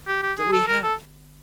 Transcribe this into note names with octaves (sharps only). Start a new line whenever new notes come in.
G4
G4
G#4
A4
A#4
A4